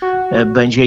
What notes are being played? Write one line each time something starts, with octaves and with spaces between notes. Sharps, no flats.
F#4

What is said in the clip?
e, będzie